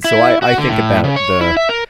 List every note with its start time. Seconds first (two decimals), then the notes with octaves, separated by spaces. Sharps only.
0.04 E4
0.42 F#4
0.58 D3
0.69 A2
1.04 C#3
1.16 C#5
1.41 E4
1.57 E5
1.69 A#4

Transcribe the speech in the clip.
so I, I think about the